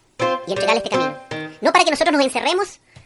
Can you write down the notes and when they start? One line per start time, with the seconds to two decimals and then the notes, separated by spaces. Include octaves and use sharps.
0.20 C4 F4 C5
0.56 G3
0.94 C4 F4 C5
1.31 D#3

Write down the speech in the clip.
y entregarle este camino. No para que nosotros nos encerremos